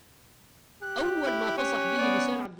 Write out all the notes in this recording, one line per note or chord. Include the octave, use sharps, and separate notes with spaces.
G4 F#6
E4
C#4 F#6
B3 D5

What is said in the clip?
أول ما فصح به لسان عبد